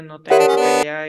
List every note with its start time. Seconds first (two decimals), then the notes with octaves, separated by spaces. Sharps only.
0.30 E4 G4 A#4 C#5 F#5
0.40 D4
0.48 C#4
0.57 B3 D4